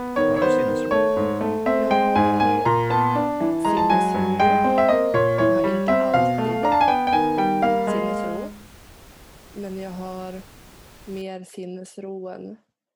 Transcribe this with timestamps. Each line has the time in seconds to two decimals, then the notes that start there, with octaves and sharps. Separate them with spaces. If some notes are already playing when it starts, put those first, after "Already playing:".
Already playing: B3
0.16 D#3 C#5
0.36 C#5
0.42 B3 C5
0.66 D#3
0.91 A3 C#5
1.16 G#2
1.41 A3
1.66 C4 E5
1.90 G#3 G5
2.15 G#2 G#5
2.40 A#3 G#5
2.65 A#2 A#5
2.90 B3 A5
3.15 D4
3.40 E3
3.65 G#3 A#5
3.77 A5
3.90 F#3 G#5
4.14 G2
4.39 G#3 G5
4.64 C4
4.78 E5
4.89 A#3 D#5
5.14 A#2 C#5
5.38 E3 C#5
5.64 G3
5.88 C4 E5
6.14 B2 F5
6.38 A3
6.63 D4 A#5
6.72 A5
6.81 G#5
6.88 B3 G5
7.07 G5
7.13 D#3 G#5
7.37 G3 G5
7.62 A#3 F5
7.87 G#3